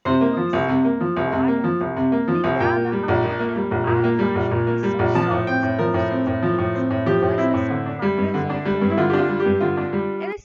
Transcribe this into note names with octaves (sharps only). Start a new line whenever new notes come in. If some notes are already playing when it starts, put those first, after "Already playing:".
C3 C5
A#3
F3
C2
C3
A#3
F3
C2
C3
A#3
F3
C2
C3
A#3
F3
C2
A#2 G5
A#3
G3
A#1
A#2
A#3
G3
A#1
A#2
A#3
G3
A#1
A#2
A#3
G3
A#1
F3 A5
A2
C4 G5
A2
F3 A#4
A2
C4
A2
F3
A2
C4
A2
F3 G4
A2
C4 E4
A2
D3
D4
G3
G2
D3
D4
G3
G2
E4
D3 F4
D4 G4
F4
G3
G4
G2
D3 F4
D4
G3